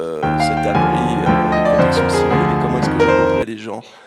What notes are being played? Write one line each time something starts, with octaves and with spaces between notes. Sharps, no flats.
D#2 D#3 G5
F5
G5
D#2 D3 F3 G#5
D2 D3 F3 G5
D#5
D5
F2 D3 F3 C5
A#4
G#4
D2 D3 F3 G#4
F2 D#3
A#4
C5